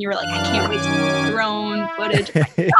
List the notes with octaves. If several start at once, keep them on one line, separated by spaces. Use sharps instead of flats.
F#2 E3 D4 F5 F#6
F#2 D#3 C#4 G#5 D6
E4